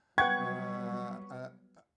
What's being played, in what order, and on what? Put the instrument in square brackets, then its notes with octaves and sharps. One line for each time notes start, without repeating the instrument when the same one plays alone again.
[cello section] F#3 G3 B3 [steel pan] B4 F#5 G5 [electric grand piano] C#6 [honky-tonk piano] G#6